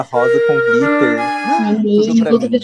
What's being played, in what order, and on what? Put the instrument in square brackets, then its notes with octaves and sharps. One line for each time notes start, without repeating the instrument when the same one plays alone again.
[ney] A#4
D4
G#5